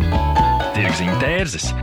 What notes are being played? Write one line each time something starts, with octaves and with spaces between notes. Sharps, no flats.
A3 C#4 E4
E3 A5
A3 C#4 E4 F#5
F#3 E5
B3 E4 C#5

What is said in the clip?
Tirziņa tērzes-